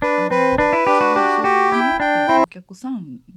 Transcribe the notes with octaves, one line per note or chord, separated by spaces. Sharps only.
D4 B4
C4 B4
D4 B4
E4
D4 G4
F#4
F#4 G4
F#4 G4
E4 G5
D4 G5
C4 E4